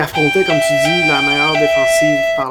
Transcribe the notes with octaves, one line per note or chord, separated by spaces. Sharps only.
G5
E5
G5
E5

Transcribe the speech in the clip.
affrontaient, comme tu dis, la meilleure défensive par